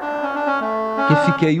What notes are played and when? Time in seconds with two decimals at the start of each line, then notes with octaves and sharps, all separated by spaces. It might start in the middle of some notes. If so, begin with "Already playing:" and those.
Already playing: D4
0.22 C#4
0.35 D4
0.47 C#4
0.60 A3
0.97 C#4
1.09 D4
1.23 C#4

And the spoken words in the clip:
Porque fiquei